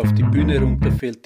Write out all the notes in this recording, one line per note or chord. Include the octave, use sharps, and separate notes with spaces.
G#2 G#3
G#2 B2
D#2 F3 A3 D4
C2 G#3
C#2 G#2 C#3 E3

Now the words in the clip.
auf die Bühne runterfällt.